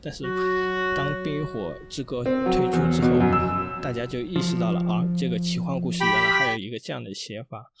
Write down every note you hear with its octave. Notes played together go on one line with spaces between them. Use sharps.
F#3 F#4
C4
F#3
E2
B2
F#2
E6
F3
G4 G5 B5